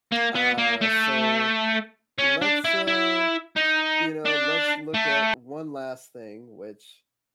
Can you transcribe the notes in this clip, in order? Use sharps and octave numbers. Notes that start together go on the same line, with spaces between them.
A#3
B3
A#3
A3
C#4
D4
E4
E4
D#4
D4
A3